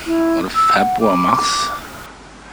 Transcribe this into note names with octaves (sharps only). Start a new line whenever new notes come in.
E4
E6
F#5
D6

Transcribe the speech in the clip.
var det februar-mars